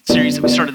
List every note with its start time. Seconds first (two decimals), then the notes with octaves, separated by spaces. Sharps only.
0.09 F#2 D3 B3 D4
0.44 B3 D4